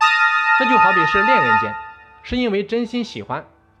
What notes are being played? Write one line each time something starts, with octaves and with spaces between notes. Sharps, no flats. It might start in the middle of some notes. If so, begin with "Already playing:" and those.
A5 D#6 F6 A#6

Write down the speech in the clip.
这就好比是恋人间，是因为真心喜欢、